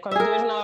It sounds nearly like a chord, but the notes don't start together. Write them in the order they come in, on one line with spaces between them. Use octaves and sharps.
E5 G#4 A#4